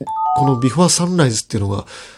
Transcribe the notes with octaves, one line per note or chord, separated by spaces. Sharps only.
A5
D#6
F#5
A5
D6